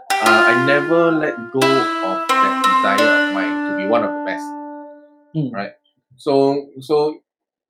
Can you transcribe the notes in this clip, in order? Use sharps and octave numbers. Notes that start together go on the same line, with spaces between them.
G4
F4
E4
C4
C4
D4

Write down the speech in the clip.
uh, I never let go of that desire of mine to be one of the best. Hmm. Right. So so